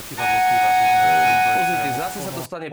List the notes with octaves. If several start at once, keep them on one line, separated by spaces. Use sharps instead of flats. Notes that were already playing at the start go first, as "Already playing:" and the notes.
F#5 G#5 A#5